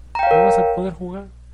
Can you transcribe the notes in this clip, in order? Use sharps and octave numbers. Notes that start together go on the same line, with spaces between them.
A#4 C#5 F5 G5 A#5